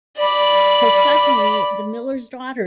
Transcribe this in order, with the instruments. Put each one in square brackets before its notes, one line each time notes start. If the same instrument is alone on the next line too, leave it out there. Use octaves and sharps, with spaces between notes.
[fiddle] D5 B5